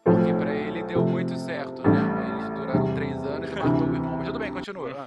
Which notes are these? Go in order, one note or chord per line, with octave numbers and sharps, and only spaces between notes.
B1 A2 F3 C4
C3 F3 A3
A1 A2 G3
E2 C3 G3
D2 C3 E3